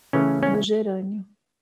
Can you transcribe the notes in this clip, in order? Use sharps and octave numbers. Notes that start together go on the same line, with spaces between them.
C#3 E3 A3 C#4
C#4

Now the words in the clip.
do gerânio